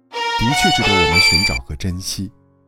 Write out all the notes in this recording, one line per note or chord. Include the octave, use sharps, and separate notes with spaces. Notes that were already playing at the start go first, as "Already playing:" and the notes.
A#4
F#5
A4
D7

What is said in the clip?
的确值得我们寻找和珍惜。